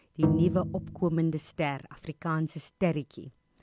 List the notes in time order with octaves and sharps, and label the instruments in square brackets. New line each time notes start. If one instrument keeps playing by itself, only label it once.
[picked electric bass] E2 G#2 D#3 E3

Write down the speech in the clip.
die nuwe opkomende ster, Afrikaanse sterretjie.